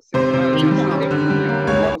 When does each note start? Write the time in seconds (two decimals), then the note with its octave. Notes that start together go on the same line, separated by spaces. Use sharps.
0.14 C3 C5
0.33 C3
0.53 D#3
0.71 G3
0.91 C#4
1.11 D3
1.30 G3
1.49 A#3
1.67 C#2 C#5